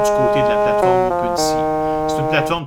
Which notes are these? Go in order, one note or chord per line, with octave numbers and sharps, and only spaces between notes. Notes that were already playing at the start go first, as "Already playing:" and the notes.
Already playing: G#3
F#3
F3
D#3
D#3